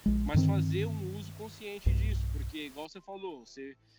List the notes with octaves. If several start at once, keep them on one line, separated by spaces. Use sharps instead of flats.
A#1 G#3
G2 D3 D#3 C4
B1 G2